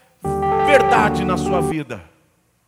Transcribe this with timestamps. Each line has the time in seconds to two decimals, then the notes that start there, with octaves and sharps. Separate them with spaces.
0.25 D#2 D3 G3 G4
0.42 G4
0.52 A4
0.60 G4
0.89 G4
0.94 D#2 D3 F#3 A#3 D4 F#4
1.46 G4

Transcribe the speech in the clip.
verdade na sua vida: